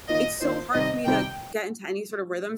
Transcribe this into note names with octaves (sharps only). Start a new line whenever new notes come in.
D#3 A#3 F4 D#5
D#3 A#3 F4 C5
C3 D#3 G3 C4 D#5
C3 D#3 G3 C4 G5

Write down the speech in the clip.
It's so hard for me to get into any sort of rhythm.